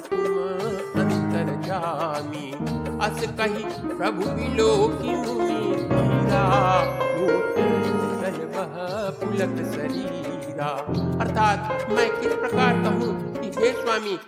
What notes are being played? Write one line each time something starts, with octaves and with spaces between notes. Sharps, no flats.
G4
G#2 D#3 G#3
D#2 D#3 A#3
G#4
F4
D#4
D#4
D#2 D#3 A#3 C#4
C4
D#4
C#4
D#4
F4
F4
D#4
C#4
C2 C3 D#3 A#3 C#4
C4
C#4
C5
C#5
C5
A#4
G#2 G3 A#3 G#4
A#2 G#3 G4
C4
C#4
C4
C#4
F2 C3 D#3
C5
G#4
A#4
A#4
G#2 F3 A#3 G#4
C#4
C5
A#4